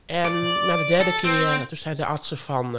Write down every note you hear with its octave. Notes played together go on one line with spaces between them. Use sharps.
D5
A4
C4